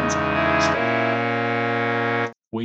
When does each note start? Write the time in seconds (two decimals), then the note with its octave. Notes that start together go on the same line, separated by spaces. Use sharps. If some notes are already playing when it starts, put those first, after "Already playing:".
Already playing: E2 C#3 G#3 D#4
0.34 E4 G#4
0.73 A#2 A#3 C#4 E4